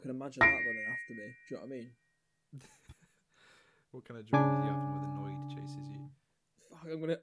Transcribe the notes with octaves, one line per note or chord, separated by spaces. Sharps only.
A#6 C7 D7
C#3 D4 G#5 D6